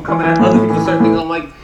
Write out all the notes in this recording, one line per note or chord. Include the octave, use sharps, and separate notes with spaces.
E3
E3
A2
A2
E3
E3
A2